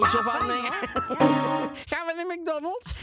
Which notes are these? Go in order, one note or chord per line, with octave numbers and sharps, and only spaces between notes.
C#6 D#6 E6 A6
D#6
E6
D3 C4 C#4 D#4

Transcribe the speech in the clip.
Ja, zo van, fijn, hoor. Ja. gaan we naar McDonald's?